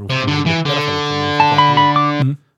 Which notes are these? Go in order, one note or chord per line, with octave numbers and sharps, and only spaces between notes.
C3
D3
E3
D3
A5
B5
B5
D6